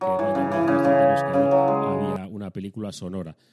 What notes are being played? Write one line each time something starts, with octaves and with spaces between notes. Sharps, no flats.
F#3
E3
C#3
E3
C#3
C#3
C#3
F#3
G#3